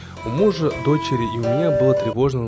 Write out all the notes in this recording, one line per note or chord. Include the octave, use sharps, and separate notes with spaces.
E4
C5
E4
G3
B4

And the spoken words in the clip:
У мужа, дочери и у меня было тревожно